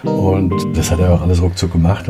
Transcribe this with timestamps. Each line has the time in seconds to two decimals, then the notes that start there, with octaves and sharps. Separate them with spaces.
0.04 C3 D#3 G3 B3 D#4 A#4
0.50 G#2 D3 D#3 G3 A#3 C6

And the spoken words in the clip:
Und das hat er auch alles ruckzuck gemacht.